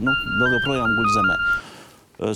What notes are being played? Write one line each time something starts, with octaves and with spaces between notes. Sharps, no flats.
F6
F6
G6
F6
D#6
F6
D#6
F6
F6